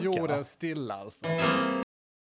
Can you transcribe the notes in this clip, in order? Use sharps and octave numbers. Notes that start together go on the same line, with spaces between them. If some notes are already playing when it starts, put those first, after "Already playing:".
E3
G3 A#3 C4 G#4 E5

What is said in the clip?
Stod jorden stilla alltså.